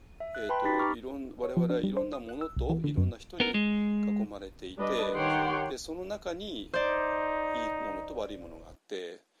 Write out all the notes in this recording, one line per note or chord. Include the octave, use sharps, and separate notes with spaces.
E5
F#6
B4 G5 A5 B5 C6
D#4 G4 B5 A6 B6
A#5 C#6 D6 F6
C#5
F3
D4
G3
C5
D#6
F#6
E6
C2
E3
D3
F#2
B3 A#4
G#3
G3 D4 B4 D#5
D#3 G4 C#5 F#5 G5 C6
D#4 C5 D5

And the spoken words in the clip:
えーと、いろん我々はいろんなものといろんな人に囲まれていてでその中にいいものと悪いものがあって